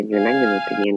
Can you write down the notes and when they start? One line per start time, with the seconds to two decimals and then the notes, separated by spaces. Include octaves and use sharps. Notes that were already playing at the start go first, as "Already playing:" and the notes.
0.15 F5 G#5